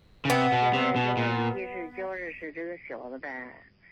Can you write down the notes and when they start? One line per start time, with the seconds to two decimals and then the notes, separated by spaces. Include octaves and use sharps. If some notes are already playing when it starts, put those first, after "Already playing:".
0.25 C#3
0.30 C3 B3
0.52 B2
0.74 C3
0.96 B2
1.17 A#2